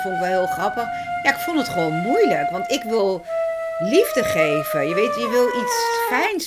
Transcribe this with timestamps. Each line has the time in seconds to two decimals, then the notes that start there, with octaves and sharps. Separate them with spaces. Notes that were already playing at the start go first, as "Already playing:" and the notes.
Already playing: F#5
0.82 F5
3.26 E5
4.01 D5
4.07 D#5
4.42 E5
4.48 D#5
4.89 D5
5.30 B4
5.71 A#4
6.07 G#4
6.12 A4